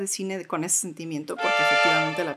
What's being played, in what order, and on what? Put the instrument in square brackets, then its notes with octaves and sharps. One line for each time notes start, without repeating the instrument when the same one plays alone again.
[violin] A4 D5 [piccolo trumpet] F5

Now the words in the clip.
de cine con ese sentimiento porque efectivamente la